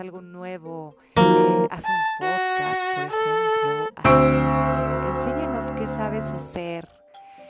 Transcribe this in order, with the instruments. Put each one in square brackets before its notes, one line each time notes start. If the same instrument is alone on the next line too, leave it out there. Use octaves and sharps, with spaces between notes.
[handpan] D#3 F3 F#3 [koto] A#3
[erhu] A5
F#4
A4
[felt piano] D2 C4 C5 C#6 E6 D7